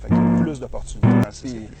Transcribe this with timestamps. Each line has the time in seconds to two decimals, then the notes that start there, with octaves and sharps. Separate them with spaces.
0.09 G#2 F3 A#3
1.03 A#2 G3 B3